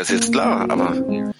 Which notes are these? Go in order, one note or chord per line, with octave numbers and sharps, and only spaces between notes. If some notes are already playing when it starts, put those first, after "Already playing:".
A#3
A#3
A#3
F#3
C4
C4
G#3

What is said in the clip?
Es ist klar, aber